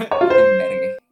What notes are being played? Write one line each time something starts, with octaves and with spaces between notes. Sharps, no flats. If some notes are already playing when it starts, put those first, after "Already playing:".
C#5
F4
C5